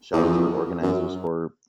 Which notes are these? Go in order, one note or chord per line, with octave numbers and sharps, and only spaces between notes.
E2
F2
F#2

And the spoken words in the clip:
shout out to the organizers for